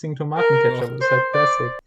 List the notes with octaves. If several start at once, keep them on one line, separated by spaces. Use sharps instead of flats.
A#4
C5
D5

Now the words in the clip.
gegen Tomatenketchup, Doch. ist halt Classic.